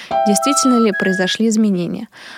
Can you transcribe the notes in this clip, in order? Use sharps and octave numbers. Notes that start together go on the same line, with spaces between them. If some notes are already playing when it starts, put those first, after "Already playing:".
E5 G5
E6
G#6